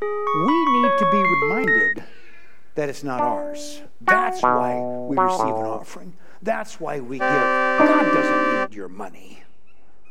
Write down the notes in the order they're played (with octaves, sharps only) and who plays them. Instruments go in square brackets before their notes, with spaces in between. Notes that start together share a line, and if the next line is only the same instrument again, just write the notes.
[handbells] G#4
C#6
B5
C#6
C#5
C#6
C7
A4
A#6
[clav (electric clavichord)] D4
F#4
B2
F#3
A2
[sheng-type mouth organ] C4 G4 D5
[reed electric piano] D4 D#4 D6